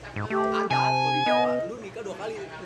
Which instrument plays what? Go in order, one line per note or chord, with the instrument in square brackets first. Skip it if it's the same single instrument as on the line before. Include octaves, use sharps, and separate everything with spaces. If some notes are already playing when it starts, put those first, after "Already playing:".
[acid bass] G#2
[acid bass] A3 [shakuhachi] G4
[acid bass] C3 [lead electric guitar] G#5 [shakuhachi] A5
[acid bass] B3 [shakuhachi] D#5